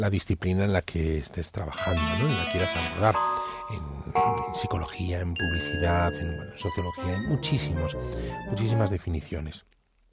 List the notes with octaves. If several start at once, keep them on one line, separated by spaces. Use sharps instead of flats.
E5
A3
B3
E5
E4
F2 B3
F#4 D5 A5 A#5 C6 D#6
F#4 G4 A#4 F#5 G#5 A#5
D2 G#6 F7
B5
C4
A#6
C#2
D#3
D2
C5
B1
A#1
A5
G3
C#4